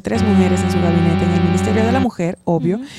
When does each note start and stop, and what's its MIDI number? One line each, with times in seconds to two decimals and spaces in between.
0.15 2.03 42
0.15 2.03 55